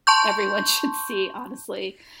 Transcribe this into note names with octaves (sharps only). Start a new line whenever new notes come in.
A5 C6 C#6 G6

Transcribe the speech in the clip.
everyone should see. Honestly,